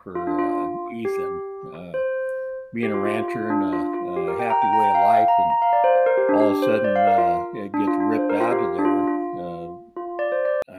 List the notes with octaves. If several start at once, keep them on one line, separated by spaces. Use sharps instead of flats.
F4
D4
F4
G4
C5
G4
F4
F4
F4
D4
F4
F4
G4
A#4
G5
A#5
G5
A#5
G5
F5
F5
A#5
A#5
F5
D5
C5
C5
A#4
G4
D4
G4
C5
D5
F5
A#4
F4
D4
F4
D4
C5
A#4
F4
G4
G4
D4
F4
F4
F4
D5
C5
D5